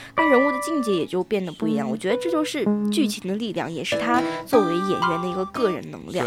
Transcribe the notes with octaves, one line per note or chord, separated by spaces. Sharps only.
D5 B5
A3
B4
G#3
E3 D5
D#3 E3 E4
D4 G4 G5 D6 D#6
B5 C6 F6
D#4 D6